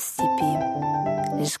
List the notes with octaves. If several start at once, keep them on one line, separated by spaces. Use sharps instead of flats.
C4 A5
G5
E4
E5
G5
D3
A5
G5
G3 E5
G5
D4